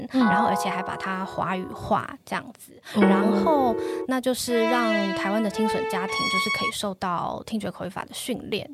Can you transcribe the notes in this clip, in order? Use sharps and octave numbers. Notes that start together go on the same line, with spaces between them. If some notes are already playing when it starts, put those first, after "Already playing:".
F4 F#4 G#4 B4
E4 F#4 A4 A#4 C#5
E4
A4
C#6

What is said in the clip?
嗯然后，而且还把它华语化这样子，然后那就是让台湾的听损家庭就是可以受到听觉口语法的训练。